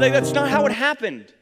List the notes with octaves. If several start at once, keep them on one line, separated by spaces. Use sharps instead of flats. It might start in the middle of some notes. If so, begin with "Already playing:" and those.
Already playing: C3
D#3
G#3